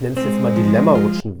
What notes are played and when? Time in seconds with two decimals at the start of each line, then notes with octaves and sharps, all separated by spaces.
0.17 G#3 C4
0.56 F3
0.95 F4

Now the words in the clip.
nenne es jetzt mal Dilemma rutschen